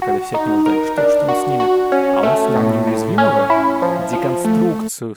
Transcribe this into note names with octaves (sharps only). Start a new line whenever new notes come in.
F#4
D#4
A#4
D4
F#4
F#4
C#4
A3
A2
A2
C#4
E4
F3
F3
A3